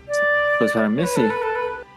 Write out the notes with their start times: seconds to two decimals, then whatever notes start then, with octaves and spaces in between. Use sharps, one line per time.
0.08 D5
0.96 C#5
1.03 B4
1.16 A4
1.30 B4
1.42 A4
1.55 B4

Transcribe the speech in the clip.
Pues para mí sí.